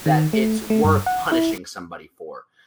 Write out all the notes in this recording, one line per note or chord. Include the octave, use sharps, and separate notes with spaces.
D#3
A3
A3
G2
F#5
E4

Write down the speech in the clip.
that it's worth punishing somebody for.